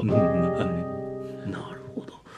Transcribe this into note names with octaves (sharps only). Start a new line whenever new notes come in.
C3 G3 G4 G#4 D#5